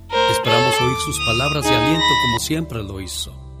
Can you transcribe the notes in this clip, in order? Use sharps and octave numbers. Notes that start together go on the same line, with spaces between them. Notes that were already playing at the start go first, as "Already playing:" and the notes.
A#4 C5
A4 C#5
D6
D#6 F7
D#4 G#4
B5 A#6